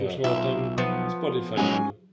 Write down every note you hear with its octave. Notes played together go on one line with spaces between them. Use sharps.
B1 F4 E5
F3 B3
G#2 F#3 C#4 D#4 G#5